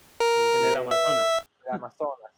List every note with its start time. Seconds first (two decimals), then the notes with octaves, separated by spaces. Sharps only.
0.20 A#4
0.91 E5